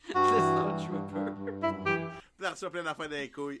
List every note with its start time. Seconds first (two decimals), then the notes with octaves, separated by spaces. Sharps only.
0.15 G2 F#4
0.38 E3
0.63 G2
0.88 G2
1.11 G2
1.36 G2
1.61 F#2 E4
1.85 E3 G4